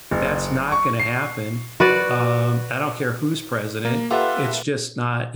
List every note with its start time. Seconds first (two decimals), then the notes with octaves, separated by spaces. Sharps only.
0.11 F#1
0.72 C#6
1.00 C7
1.80 F#4 B4 D5
3.85 A#3
4.10 F4 G4 A4 B4 E5 F#5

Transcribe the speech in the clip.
That's not going to happen. Um, I don't care who's president. It's just not.